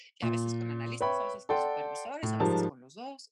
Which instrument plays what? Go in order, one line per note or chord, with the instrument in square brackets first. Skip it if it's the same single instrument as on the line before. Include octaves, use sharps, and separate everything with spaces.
[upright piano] A#2
B4 C#5 E5 G5 B5 C#6
A4 D5 F#5 G5 C6
A2
G#2 F3 G3 G#3 A#4 A5